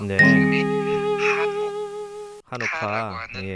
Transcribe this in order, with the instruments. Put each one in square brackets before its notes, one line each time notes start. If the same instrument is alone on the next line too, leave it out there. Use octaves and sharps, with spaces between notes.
[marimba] D#3 G3 C4 [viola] G#4 [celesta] A#6